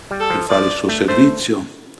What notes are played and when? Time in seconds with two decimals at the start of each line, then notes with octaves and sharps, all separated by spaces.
0.11 G3
0.20 A4
0.30 F3
0.50 F3 D5
0.88 A3
1.08 A3 C5